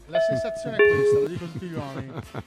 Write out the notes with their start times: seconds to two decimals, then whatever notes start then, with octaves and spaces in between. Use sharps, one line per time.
0.15 E5
0.79 G#4